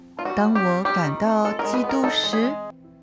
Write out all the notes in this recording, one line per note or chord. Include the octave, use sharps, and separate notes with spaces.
F4
G3 F#4
G3
G4
G3
G3 G4
D#3
D#3
G#3 A4
A#4
G#3
B4
B3
A#4
D#4 A4
G#3
G#4
G#3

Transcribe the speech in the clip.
当我感到嫉妒时